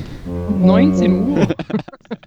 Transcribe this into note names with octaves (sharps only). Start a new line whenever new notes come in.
F2
F#2 F#3
F3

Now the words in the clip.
Um 19 Uhr.